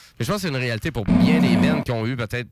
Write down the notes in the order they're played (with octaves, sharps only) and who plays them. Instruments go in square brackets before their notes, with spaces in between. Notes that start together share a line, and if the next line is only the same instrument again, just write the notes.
[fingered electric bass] F3 F#3 A3 B3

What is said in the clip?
Mais je pense que c'est une réalité pour bien des bands qui ont eu peut-être